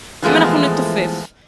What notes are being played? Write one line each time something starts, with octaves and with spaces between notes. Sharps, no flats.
E3 F3 G#3 A3 B3